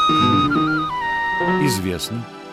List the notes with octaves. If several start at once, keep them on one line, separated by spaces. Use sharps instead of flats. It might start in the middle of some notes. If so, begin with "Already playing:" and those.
Already playing: D#6
D#3
B2
D3
D3
F6
D#3 D#6
F6
D#6
B5
A#5
F3
F#3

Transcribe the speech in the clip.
к нулю. Известно,